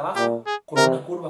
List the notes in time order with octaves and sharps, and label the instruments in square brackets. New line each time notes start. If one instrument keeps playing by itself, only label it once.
[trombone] A#2 [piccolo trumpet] G4
[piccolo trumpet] G#4
[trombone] C3 [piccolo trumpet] A#4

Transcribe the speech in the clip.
abajo con una curva